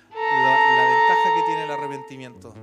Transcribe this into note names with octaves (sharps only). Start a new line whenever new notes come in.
A4 A#5